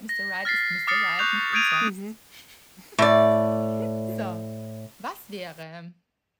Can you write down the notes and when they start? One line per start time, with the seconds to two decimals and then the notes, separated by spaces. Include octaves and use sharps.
0.09 A#6
0.45 F6 A6 B6 C7
0.87 D6 D#6 F6 A6 C7 C#7
1.19 C#6 F#6 G6 F7
1.53 D#6 G6 G#6 D7 D#7 F7
1.73 D#6
2.98 A2 D5